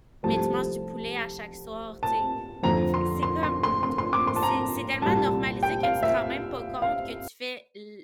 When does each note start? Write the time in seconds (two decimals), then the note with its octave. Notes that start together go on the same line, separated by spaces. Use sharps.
0.23 C2 C3 F3 A3 A5
2.03 A5
2.63 F2 D3 F3 A#5
2.94 C6
3.23 C6
3.43 C6
3.63 C6
3.83 C6
3.98 C6
4.13 D6
4.27 C6
4.36 A5
4.43 A#5
5.02 C2 A#2 G3 A5
5.63 G5
5.83 F5
6.03 E5
6.82 F5